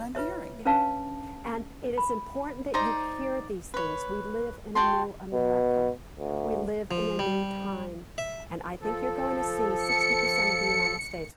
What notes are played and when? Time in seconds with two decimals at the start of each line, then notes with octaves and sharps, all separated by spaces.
0.15 F4 B4 C#5 E5
0.65 C#4 D4 B4 C#5 F5 A5
1.98 B5
2.74 D#4 C5 D5 A#5
3.74 B4 C#5
4.75 F#4 G5 A5 C6
5.33 B2
6.20 D2
6.91 F3
7.19 G3
8.18 E5
8.81 F3 A4
9.77 C#7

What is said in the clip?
I'm hearing. Yeah. And it is important that you hear these things. We live in a new America. We live in a new time. And I think you're going to see 60% of the United States